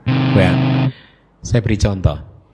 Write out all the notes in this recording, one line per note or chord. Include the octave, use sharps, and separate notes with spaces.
C3 D#3